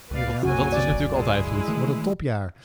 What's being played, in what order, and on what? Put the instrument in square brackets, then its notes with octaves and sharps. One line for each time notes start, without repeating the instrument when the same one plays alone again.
[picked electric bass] C#2 A2 [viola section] B4 D5 F5
[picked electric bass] C2 F#2 C#3 [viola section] F#3 A#3 G#5 [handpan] F#4
[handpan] D5
[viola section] G#3 E4
[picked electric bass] D#3 E3 A3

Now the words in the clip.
Dat is een, natuurlijk altijd goed. wordt een topjaar.